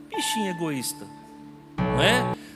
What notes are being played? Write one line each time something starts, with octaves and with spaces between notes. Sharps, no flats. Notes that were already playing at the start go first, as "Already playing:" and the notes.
A5
B1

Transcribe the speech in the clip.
bichinho egoísta, não é?